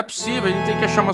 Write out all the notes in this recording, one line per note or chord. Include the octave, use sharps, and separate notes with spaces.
E2 B2 F#3 A3 A5
G#5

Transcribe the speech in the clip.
é possível, a gente tem que achar uma